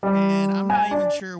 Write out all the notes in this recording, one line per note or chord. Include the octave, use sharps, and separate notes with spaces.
G3
G#5
D4